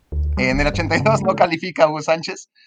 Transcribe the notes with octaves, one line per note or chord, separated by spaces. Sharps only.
D2
G3
D#1
G2
C#3
A3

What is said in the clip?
En el 82 no califica Hugo Sánchez